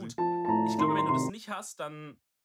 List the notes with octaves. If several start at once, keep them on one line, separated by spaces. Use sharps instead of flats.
F3 A5
A5
A2 A#5
D#3 C6
A#5
C6
C3 C6